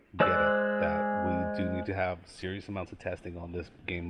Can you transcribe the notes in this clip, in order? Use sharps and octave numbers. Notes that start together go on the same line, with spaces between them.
G#3 C5 D5 E6 F#6